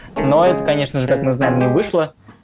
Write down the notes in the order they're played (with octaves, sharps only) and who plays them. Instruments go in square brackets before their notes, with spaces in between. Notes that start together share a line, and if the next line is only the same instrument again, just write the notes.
[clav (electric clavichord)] D#3 G#3 A3 C#4
C#3 G#3 G#4
C#3
E2 C#3 C4 F4 G#5
G#3 G4